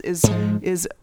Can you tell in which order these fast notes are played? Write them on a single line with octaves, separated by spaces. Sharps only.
G#2 G#3 F3